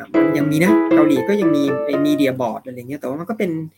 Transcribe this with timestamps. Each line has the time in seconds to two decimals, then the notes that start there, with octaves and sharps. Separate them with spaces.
0.14 E4 G#4 B4 C5
0.40 C#4
0.66 E4 G#4 B4
0.91 E4 C5
1.16 A4
1.42 E4 D5
1.67 A4 D5
1.93 F4 D#5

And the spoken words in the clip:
มันยังมีนะเกาหลีก็ยังมีไอ้มีเดียบอร์ดอะไรเงี้ยแต่ว่ามันก็เป็น